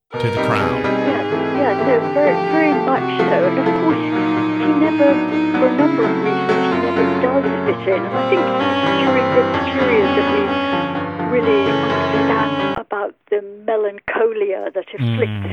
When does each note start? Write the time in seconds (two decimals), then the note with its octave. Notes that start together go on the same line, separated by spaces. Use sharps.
0.13 B2 A#4
0.37 G3 C4 D#4
0.60 B2 G#4
0.84 G3 C4 D#4
1.07 G#2
1.30 E3 A3 C4 E4
1.54 G#2 G4
1.78 E3 A3 C4 E4
2.02 D3 G4
2.25 F3 A3
2.49 D3
2.72 F3 A3
2.95 C3 F#4
3.19 F3 A3
3.42 C3 E4
3.66 F3 A3
3.90 A#2 D#4
4.12 F#3 A#3
4.36 A#2
4.60 F#3 A#3
4.84 A2 D#4
5.07 F#3 B3 D4
5.31 A2 D#4
5.54 F#3 B3 D4
5.78 C#3 E4
6.02 F#3 A3 C4
6.24 C#3 F#4
6.49 F#3 A3 C4
6.71 F#2 F4
6.96 C#3 F#3 A3 C#4
7.19 F#2
7.43 C#3 F#3 A3 C#4
7.66 A#2
7.90 G3 A#3
8.13 A#2 C4
8.37 G3 A#3
8.60 G2 C#4
8.83 E3 G3
9.07 G2 C4
9.31 E3 G3
9.54 F2 C#4
9.78 D3 G3 B3
10.01 F2 C#4
10.25 D3 G3 B3
10.48 G2 C#4
10.72 D3 F3
10.95 G2
11.18 D3 F3
11.42 F#2 C#4
11.66 C#3 E3 A3
11.90 F#2
12.13 C#3 E3 A3
12.37 D3 C#4
12.59 G3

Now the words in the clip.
to the crown. Yeah, yeah, no, very, very much so. And of course, he never, for a number of reasons, he never does fit in. And I think it's during this period that we really understand about the melancholia that afflicts Mm.